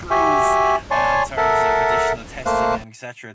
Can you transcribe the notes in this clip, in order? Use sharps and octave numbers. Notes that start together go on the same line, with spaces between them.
F#4 G4 E5 G#5
C#5 D5 G#5 A5 C6 C#6
A4 A#4 E5 F#5 A5
A3 A#3 C5 F5 F#6